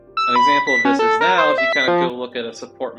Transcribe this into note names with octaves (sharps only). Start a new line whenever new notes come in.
E6
B5
B6
C#4
A4
A#4
C5
E5
B6
F3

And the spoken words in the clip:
an example of this is now if you kind of go look at a support